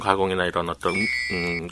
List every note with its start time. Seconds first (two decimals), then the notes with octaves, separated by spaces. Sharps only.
0.89 D7
0.95 C#7
1.01 B6
1.07 C7
1.13 B6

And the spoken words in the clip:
가공이나 이런 어떤 음,